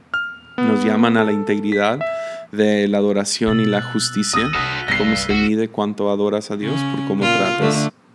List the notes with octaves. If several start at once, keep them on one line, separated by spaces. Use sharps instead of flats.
F6
B3
A4
B6
E5
B2 E6 A6 F#7
F#6
C#2 D#6 E6 A#6 D#7
C2 D4 F#4 A4 F6 F#6 B6
F#1 C2 G2 A#6 C7 G7
C#2 F#4 E6 E7
C#3 C#4
A#2 F4
D3 A3